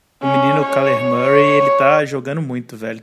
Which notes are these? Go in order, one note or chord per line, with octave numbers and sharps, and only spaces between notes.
C#4
C#5
C#5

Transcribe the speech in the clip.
o menino Kyler Murray, ele tá jogando muito, velho.